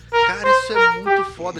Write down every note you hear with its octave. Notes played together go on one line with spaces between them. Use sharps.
A#4
C5
A#4
G4